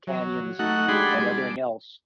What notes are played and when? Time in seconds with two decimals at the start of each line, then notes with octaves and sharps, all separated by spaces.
0.07 F#3
0.59 A3 D#4 F#4 F#5
0.88 G#3 D4 G4 G#4 B5 C6
1.19 G3 D6